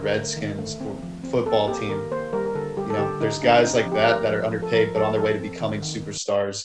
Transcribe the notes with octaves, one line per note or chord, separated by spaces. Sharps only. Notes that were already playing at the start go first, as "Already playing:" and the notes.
Already playing: D3 A#4
A3
D#3
A3
C4
F3
C4
A#3 A4
A#3 G4
D#3 A#4
A#3 C5
G3 A#4
A#4
D3 A4
G3 G4
A4
D3 G4
D3 D#4
A3 D4
D#4
C4
G4
F3
G4
A3 A#4
F3
F3
A4
F3 A#4
F3 A4
F3 A4
C4
D#3
D#3